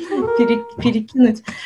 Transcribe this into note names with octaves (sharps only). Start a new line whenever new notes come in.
G4
F#4
A4
A#4